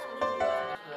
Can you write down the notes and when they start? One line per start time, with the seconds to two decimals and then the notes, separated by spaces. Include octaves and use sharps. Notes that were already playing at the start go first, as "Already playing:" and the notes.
Already playing: C5 D5
0.21 C5 D5
0.40 E5 F#5